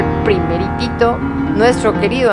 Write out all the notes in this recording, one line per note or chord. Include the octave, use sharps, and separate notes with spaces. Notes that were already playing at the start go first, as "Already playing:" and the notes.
Already playing: F1 D#2 A#2 D#3 A#3
C#3
C#3
D#3
F3
D#3
F3